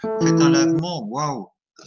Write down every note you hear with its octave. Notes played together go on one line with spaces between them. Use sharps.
A3
E3
E4
E3